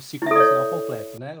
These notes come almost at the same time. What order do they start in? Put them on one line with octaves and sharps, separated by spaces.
E4 E5 A4 D5 C#5